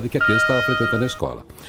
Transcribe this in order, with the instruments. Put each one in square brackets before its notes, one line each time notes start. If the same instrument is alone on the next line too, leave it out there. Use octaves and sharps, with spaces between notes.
[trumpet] D#5 [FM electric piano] F6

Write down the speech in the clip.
de que a criança estava frequentando a escola.